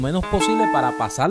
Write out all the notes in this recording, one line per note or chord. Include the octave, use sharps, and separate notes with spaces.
G#3
D#4 A4 C#7
A5 A6